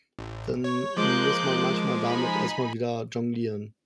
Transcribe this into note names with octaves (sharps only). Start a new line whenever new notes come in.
A1
C#5
F3 G#3 A#3 D6 F#6 G6
D#4 G#5 B5